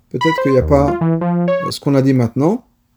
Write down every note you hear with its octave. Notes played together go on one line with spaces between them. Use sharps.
B5
C5
D#2
F4
E3
F3
C#5